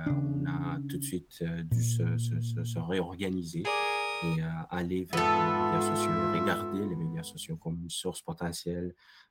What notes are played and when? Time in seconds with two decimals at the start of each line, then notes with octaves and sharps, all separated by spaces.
0.06 C#3 D4
1.71 A#2
3.65 G#4 A#4 D5 D#6
5.13 G#2 B3 F4 A4 E5